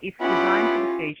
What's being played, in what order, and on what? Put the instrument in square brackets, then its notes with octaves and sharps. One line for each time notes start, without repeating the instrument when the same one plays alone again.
[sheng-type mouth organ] B3 F#5 B5 [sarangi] C#4 [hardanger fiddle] E4 G4 [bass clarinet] F4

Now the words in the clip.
it's designed for the stage.